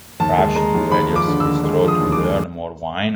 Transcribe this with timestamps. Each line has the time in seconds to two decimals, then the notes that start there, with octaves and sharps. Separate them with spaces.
0.20 D#2 A5
0.38 G#3
0.56 G#3 A#5
0.75 D#2
0.92 D#2 B5
1.10 F3
1.16 D6
1.28 D3
1.40 E6
1.46 D3
1.64 G#3
1.82 F3
1.88 D#6
2.00 D#2
2.12 D6
2.18 G#3